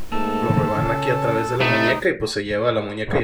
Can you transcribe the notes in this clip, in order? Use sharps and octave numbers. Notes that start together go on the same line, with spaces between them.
G#2 A3 A#3 A4
C#3 C#4
C3 A3 D#4 E4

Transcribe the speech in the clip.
lo rebana aquí a través de la muñeca y pues se lleva la muñeca y